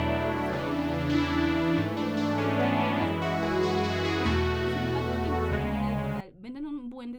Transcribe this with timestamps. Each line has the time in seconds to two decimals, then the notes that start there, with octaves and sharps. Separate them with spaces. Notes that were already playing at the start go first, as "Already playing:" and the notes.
Already playing: E2 B2 F#3 A3 D4 E4
0.51 E2 C#3 E3
1.10 D4
1.14 E4
1.76 G#2 E3 A3
1.97 D4
2.17 D4
2.38 C#4
2.59 B3
2.80 C#4
3.01 F#2 E3 G#3 E4
3.22 F#4
3.42 G#4
3.63 F#4
3.84 F#4
3.97 F#4
4.05 G#4
4.25 E2 B2 A3 F#4
5.50 D2 C#3 G#3